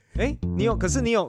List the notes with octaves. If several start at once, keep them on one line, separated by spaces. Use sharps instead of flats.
A#1
F2
C3
A1
D2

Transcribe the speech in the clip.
哎、你有？可是你有？